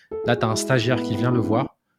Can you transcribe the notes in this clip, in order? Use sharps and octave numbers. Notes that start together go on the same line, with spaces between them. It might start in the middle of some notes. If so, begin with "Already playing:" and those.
A4
G#4
F#4
G#3 E4
A2
B3
A2 B3
D4
C#4
E3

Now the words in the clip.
Là, tu as un stagiaire qui vient le voir